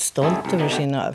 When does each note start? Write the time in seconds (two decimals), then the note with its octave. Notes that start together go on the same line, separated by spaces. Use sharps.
0.22 G#1 F#2 A3 E4 G#4 A4
0.45 C2 G#2
0.58 B2 D#3 E3 D4 D#4
0.70 B2 D3 A3 B3 D4 G4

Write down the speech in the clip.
stolt över sina